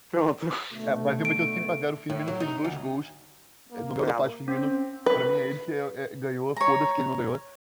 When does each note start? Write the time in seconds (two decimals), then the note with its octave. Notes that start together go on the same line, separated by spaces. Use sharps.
0.71 B2 D3 A3
1.25 D7
2.10 A2
2.28 F#3
2.40 D#4
2.64 D2
3.71 A#3
4.48 C4 C#4
5.06 B4
6.57 C#5 A#5